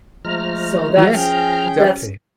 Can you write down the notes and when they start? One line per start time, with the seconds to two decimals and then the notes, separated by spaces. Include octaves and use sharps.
0.25 F3 G#3 A3 A#5 F6
1.14 C#4 G#4 G5